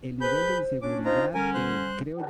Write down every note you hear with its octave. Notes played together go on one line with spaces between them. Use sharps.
G#4 B4 C5 B5 G6
C#4 D4 C#5 D6
D#4 F4 C5 A#5
D3 G3 C#4 A#4 G#5
C5 F#6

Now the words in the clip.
el nivel de inseguridad creo